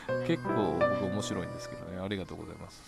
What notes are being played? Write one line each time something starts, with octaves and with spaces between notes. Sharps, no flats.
B2 C5
G3 B3 E4
B2 D5